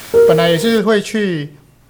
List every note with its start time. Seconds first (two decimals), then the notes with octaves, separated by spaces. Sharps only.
0.14 A#4